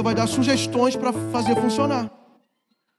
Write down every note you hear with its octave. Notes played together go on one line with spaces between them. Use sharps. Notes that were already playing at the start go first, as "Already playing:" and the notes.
Already playing: A#1
A2
A2
A2
C4
A3
A2
A2 A5
G5
A3 A4 A5
A2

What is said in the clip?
vai dar sugestões para fazer funcionar.